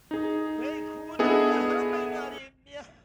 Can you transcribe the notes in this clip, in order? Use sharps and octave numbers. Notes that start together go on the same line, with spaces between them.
D#4 G#4
B3 D4 E4 G#4 A4 D#5